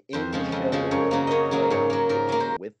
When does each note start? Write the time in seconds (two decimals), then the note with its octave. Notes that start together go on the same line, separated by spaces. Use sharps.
0.13 F2 C5
0.33 C#3 F3 G#3
0.52 F2
0.72 C#3 F3 G#3
0.91 F#2 C#5
1.11 C#3 F#3 A#3
1.27 F#2 C#5 D#5
1.51 C#3 F#3 A#3
1.70 G#2 C#5
1.90 F#3 A#3
2.09 G#2 A#4
2.29 F#3 A#3
2.40 C5